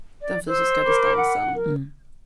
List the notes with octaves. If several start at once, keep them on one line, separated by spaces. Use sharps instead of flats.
D5
C5 E6
A#4 B5 D6
F#5
A#4